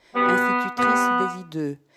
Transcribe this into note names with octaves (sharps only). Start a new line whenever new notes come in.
B2 G3 B3
C3 G3 B3